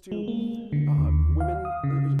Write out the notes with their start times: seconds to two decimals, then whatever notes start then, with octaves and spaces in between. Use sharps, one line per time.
0.12 G#3
0.28 A#3
0.72 D3
0.98 D#2
1.40 F5
1.65 D#6
1.84 C#3